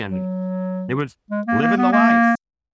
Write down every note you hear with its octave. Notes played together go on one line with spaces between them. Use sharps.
F#3
G#3
A#3
A#3
B3
A#3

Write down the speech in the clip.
And it was living the life